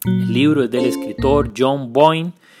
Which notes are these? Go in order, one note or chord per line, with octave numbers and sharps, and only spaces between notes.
A#2 F#3
C#4 F4 A4 C5
C2 A2 A#3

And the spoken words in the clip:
libro es del escritor John Boyne.